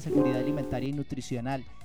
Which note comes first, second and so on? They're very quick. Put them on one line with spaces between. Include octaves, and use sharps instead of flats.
F#4 G#4 D4 C5